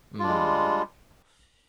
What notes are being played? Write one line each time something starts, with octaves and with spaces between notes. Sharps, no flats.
G3 G#3 D4 F4